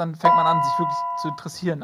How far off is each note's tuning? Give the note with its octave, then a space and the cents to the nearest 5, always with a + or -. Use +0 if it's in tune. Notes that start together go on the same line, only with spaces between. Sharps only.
F5 -20 B5 +15